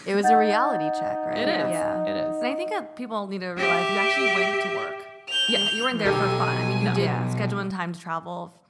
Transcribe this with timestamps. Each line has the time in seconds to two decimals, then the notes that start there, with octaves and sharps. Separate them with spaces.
0.23 D#4 F#5 G6 A6
3.57 G4 E5
5.28 G6 F7
6.05 B1 G4 A4 G#5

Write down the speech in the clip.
it was a reality check, right? It is. Yeah. It is. And I think that people need to realize you actually went to work. You- Yes. You weren't there for fun. I mean, you No. did Yeah. schedule in time to travel